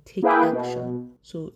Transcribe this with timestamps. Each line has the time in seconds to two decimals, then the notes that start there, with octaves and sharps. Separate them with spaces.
0.22 A#3 E4 G#4 B4 G5
0.53 B2